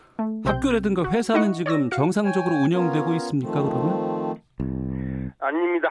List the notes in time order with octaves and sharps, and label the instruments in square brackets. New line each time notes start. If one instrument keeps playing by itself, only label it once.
[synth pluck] A3
B1 C3 C4 G6
F#4
D#4 E4 D#5 F#5 C#6
C#5 D5 E6 A#6
F#4 F5 C#7
[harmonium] C#5 G5 G#5
B3 C#4 F4 A#4 C#5
D#3 F3 A3 C4
[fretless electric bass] C2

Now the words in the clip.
학교라든가 회사는 지금 정상적으로 운영되고 있습니까, 그러면? 아닙니다.